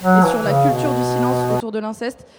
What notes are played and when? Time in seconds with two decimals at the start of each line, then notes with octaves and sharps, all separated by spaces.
0.01 F#3
0.23 E3
0.47 C#3
0.69 B2